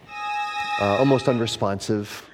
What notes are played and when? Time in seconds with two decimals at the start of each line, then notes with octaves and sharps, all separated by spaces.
0.11 G#5 D#6 E6 A#6